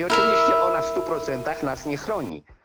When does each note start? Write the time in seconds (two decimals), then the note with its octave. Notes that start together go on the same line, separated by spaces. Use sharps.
0.10 E4 A#4 E5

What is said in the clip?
I oczywiście ona w 100% nas nie chroni.